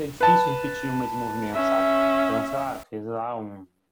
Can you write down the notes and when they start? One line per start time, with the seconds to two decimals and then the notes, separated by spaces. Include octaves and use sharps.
0.20 B4 A5
1.53 C#4 E5